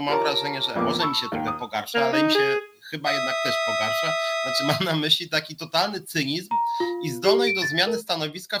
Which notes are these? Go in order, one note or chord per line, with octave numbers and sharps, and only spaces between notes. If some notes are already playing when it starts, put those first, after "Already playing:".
F4 G4 A#4 C#5 A5 A#5
A#1 F2 A#3 B3 A#4 D6
A5 B5 C#6 E6
D#2 D#3
D#6
A#3
D#4
G#4
E5 D#6
A#5
F4
G4
D7
A6
A#4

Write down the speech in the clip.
mam wrażenie, że może mi się trochę pogarsza, ale im się chyba jednak też pogarsza. Znaczy mam na myśli taki totalny cynizm i zdolność do zmiany stanowiska